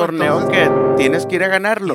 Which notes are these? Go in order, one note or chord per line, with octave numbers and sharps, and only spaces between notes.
C#2 A2 C3 D#3 C#4 G4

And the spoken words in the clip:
Torneo entonces, que tienes que ir a ganarlo.